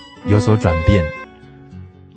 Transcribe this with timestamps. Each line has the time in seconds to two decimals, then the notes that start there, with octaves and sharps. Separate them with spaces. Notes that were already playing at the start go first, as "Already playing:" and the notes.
0.23 B3
0.64 C5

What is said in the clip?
有所转变。